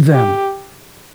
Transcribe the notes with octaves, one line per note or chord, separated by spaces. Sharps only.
G4